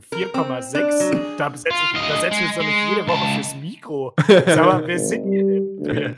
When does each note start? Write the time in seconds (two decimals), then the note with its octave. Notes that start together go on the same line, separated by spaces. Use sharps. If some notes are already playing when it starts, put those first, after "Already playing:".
0.12 A#4
0.34 C4
0.75 D4
1.00 F#3
1.15 G#4
1.71 F4
1.94 D2 D#5
2.31 G#3
2.60 G#3
3.07 C#2 A5
4.53 D#3
4.94 G#1
5.24 G3
5.79 D2